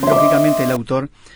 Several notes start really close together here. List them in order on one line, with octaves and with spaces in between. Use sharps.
C6 E5 D6 D#5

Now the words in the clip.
lógicamente el autor